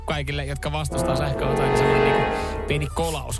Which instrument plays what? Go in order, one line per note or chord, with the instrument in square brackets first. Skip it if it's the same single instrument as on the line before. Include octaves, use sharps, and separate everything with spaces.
[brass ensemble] E2 A2 E3 F3
F#1 G#2 D#3 A3 G#4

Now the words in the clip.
kaikille, jotka vastustaa sähköautoja, niin semmoinen niinku pieni kolaus,